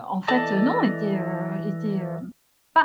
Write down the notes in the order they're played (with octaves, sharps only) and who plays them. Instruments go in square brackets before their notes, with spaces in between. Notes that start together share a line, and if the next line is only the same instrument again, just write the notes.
[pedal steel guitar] E3 A4 D5 D#5 A5